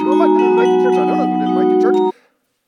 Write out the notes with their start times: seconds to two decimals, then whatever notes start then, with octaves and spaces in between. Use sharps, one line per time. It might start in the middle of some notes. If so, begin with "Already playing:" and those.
Already playing: G#3 B3 D#4 F#4 A#5
0.12 G#5
0.39 F#3 B3 F#4 F#5
0.58 G#5
0.65 F#5
0.92 F#3 B3 D#4 F#5
1.46 G#3 D#4 F#4
1.94 A#5